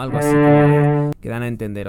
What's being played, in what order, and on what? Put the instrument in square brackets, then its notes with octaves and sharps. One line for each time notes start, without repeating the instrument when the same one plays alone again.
[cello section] D3